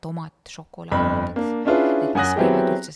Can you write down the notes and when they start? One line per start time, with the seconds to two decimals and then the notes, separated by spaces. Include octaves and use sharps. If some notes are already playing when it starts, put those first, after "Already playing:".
0.91 G1 F2 B5
1.36 A#3 D4
1.65 C#4 D4 E4 F4 G#4 B4
2.15 F#2 F#5 G#5 D#6 F#6 A#6
2.36 F#3 B3 C4 E4 G4 G#4